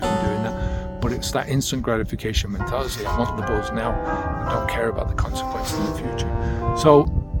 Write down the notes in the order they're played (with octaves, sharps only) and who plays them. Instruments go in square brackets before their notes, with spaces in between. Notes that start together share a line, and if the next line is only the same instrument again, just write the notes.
[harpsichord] F#3 A4 D#6
[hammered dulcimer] F4 A#4 A5
G#3 F4 B5
G4 C5 F#5
D#3 E3 A#4 D6
C#4 D#4 G4
C5 E5 F5 B5
[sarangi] C4
[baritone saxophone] D#3 [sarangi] E3
[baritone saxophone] A#2 [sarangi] A#3
[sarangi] F4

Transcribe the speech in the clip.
from doing that. But it's that instant gratification mentality. I want the buzz now. I don't care about the consequences in the future. So,